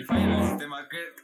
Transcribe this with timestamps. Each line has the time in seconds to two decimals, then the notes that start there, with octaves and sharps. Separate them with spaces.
0.11 A#3
0.15 F2
0.18 G3